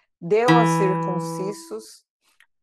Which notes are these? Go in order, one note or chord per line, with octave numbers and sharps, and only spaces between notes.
E3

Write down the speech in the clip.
deu aos circuncisos